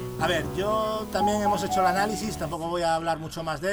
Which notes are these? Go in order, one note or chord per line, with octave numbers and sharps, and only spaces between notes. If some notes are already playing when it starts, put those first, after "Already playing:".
Already playing: B2 F#3
C#2
C#2
B3
G#3
G#2 G#5
D4 G#5
F#3 F#5
D3
D2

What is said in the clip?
A ver, yo también hemos hecho el análisis, tampoco voy a hablar mucho más de